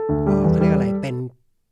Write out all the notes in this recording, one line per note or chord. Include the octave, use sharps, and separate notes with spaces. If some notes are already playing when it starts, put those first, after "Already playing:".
Already playing: A4
D2
G3
E2
G3